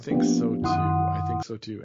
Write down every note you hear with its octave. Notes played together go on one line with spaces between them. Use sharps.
F3 A#3 B3 D4 F4 G4
F#2 D#3 E4 F#5 C6 D#6